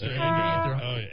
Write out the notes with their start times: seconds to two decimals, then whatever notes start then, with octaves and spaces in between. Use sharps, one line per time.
0.20 E4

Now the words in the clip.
There They're angry go. at their Oh,